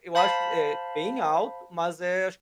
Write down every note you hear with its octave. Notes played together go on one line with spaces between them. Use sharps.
C5 F5 A5 B5 B6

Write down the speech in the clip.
eu acho é, bem alto, mas é, acho que